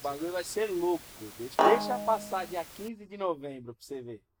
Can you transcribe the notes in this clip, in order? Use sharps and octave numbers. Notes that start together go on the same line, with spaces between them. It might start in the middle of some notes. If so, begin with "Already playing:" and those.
D#3 G#3